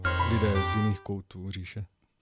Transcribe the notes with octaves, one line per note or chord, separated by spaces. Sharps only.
F2 D#3 C5 C#5 F6
B5
D4 G4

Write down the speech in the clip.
lidé z jiných koutů říše?